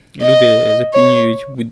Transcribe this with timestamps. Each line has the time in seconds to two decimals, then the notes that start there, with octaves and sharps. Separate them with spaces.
0.22 D#5
0.93 C#5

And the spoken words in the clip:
люди запінюють